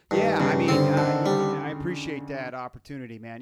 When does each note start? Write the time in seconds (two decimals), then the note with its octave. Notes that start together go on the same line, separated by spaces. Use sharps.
0.11 G2 D#3
0.40 G2 C#3
0.68 D3 C4
0.97 D3 D#3
1.26 G3